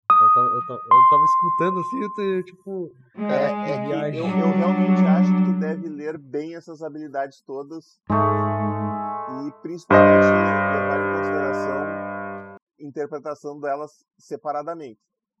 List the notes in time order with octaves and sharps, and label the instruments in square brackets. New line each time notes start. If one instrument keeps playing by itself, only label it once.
[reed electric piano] D#6
C6
[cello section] G#3
F#3 G3 D4
[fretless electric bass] G#2 [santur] G#3 A3
[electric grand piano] G2 C5 D#5